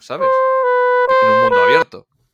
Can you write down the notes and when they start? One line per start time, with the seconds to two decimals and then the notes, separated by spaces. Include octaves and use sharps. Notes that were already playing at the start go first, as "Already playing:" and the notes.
0.20 C5
0.64 B4
1.08 C5
1.51 B4